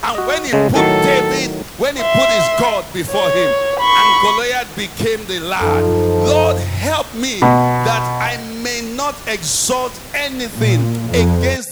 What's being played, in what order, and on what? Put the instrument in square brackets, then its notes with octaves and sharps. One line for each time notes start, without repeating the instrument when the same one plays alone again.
[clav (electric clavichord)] F#4 D#5
C#3 G#3 A3
[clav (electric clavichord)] A2 D#3 F#3 [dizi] A4
[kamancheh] E5 C6
C#5
B5 C#6
[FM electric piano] F#2 [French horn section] F3 D#4 [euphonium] A4
[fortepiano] B2
[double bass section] A#2
F2